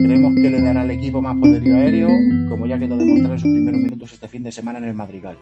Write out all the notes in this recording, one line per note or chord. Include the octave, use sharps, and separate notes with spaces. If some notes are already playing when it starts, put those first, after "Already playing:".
Already playing: G2 E3 C4
C4
C4
E2 B2 C4
E2 B2 D4
C4
A3
B3
F#2 E3
E4
D4
G2 E3 C4
D4
C4